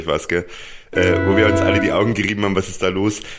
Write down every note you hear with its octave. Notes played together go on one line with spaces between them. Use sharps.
F#2 E4 B4 E5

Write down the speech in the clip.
ich was, gell? Äh, wo wir uns alle die Augen gerieben haben, was ist da los.